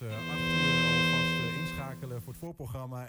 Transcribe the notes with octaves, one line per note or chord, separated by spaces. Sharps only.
E2 C5